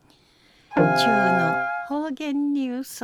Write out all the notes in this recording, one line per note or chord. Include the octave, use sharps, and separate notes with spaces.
C3 D#3 F3 D4 F5 G#5